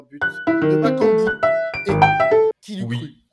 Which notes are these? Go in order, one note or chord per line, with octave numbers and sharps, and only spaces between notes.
F#6
E4
D#3
C4
A3
F#6
E5
D7
G#1
G5
E5
A4